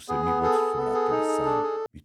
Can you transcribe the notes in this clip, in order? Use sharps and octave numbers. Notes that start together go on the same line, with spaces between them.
B3 G#4
B3
G#4 A4
B3
B3
G#4
D#4
G#4
D4
G#4